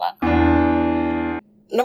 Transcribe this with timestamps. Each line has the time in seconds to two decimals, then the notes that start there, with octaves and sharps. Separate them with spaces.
0.22 E2 D4